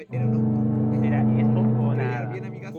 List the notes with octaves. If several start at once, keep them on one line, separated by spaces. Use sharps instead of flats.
G2 B2 D3 D#3 A3